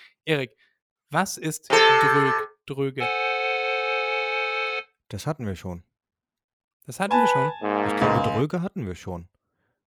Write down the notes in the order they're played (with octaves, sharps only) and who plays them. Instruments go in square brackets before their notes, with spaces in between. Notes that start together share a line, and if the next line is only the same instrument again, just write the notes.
[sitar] C3 A4
[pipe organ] A4 C5 F#5 G#5
[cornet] B4 [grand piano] G#5 A5
[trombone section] G#2 [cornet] A#3
[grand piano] C#2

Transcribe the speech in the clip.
Erik, was ist Drög? Dröge. Das hatten wir schon. Das hatten wir schon. Ich glaube, Dröge hatten wir schon.